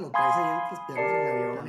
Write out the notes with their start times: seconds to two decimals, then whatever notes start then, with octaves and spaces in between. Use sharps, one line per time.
0.14 F5 G#5 B5 C6 D#6 G#6
0.96 G4 A#4 D5 A5 C7 C#7